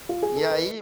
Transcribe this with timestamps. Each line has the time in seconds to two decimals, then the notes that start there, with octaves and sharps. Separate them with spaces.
0.09 F4
0.22 G#4
0.36 A4
0.50 B4